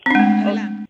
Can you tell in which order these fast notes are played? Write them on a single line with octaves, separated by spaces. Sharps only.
C4 D4 G#3 A3